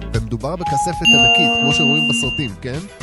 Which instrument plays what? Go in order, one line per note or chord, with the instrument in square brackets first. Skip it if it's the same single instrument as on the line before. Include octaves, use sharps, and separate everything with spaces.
[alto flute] G#5
[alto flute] A#3 [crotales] F7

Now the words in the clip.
ומדובר בכספת ענקית, כמו שרואים בסרטים, כן?